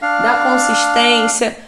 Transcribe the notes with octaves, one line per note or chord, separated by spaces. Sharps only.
D4 F5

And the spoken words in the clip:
da consistência.